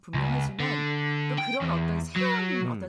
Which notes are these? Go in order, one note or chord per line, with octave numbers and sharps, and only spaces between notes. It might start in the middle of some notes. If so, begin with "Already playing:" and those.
C#2
D3
G5
E2
F#3